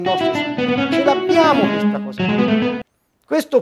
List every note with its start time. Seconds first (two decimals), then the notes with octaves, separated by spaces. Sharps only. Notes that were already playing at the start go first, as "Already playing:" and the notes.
0.06 F#4
0.21 E4
0.35 D4
0.58 B3
0.68 B3
0.78 C#4
0.92 E4
1.06 F#4
1.29 F#4
1.35 E4
1.44 D4
1.53 C#4
1.63 G#3
2.20 F#3
2.29 G#3
2.38 B3
2.48 A3
2.62 B3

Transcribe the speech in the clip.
nostro spirito. Ce l'abbiamo questa cosa qui. Questo